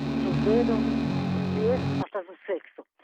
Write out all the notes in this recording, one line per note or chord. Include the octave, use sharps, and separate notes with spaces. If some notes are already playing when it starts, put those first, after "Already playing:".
Already playing: D2 D3 A#3 C#4
D2 D3 A#3 C#4
G1 F#2 C#3
G1 F#2 C#3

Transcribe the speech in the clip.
sus dedos, sus pies, hasta su sexo,